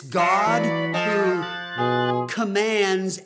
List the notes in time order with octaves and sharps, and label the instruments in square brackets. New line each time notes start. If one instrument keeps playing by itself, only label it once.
[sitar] F#3 [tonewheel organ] E5 F5 C6 [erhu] A5
[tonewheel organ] E3 B5 [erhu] D5
[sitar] F3 [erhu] A4 [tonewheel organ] D#5
[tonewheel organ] F#6 A6
[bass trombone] B2 [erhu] G#4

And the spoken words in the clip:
God who commands